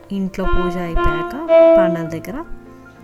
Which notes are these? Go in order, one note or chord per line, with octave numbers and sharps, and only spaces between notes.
F4
F4
E4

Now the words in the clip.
ఇంట్లో పూజ అయిపోయాక పాండాల దగ్గర